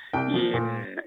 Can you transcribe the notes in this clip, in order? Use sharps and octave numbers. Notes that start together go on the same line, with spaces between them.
C2 G5
F3
A#2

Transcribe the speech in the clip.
Y,